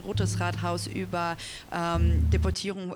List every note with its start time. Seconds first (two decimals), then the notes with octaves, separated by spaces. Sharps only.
0.14 G#2 F3
1.94 D#2 A2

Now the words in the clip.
Rotes Rathaus über ähm, Deportierung